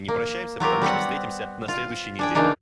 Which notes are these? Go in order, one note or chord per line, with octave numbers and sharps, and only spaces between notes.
A#3
F#3 F4 G4 A#4
G3 B3 C4 F#5
F4
D4 G#4 G5
C#3 E3 A#3 D4 D#4